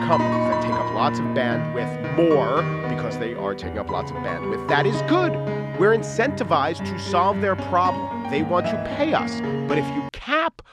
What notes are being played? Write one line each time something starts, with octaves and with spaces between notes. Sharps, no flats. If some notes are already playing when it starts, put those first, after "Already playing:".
Already playing: A#2 A#5
B5
D#4
C#6
A#2
B5
A#3 B5
A#2
D#4
D#3
B3
D#3
G3 C#6
D#3
B3
B3
G3
E2
C#3 B5
B3
C#6
G3
C#3 B5
D#4
C#3
G#3
C#3
D#4
G2
C#4
G2
G3
G2
C#4
C#4 A#5
A#3
G5
G#2
D#5
E3 E5
C#4
A#3
C#3
C#4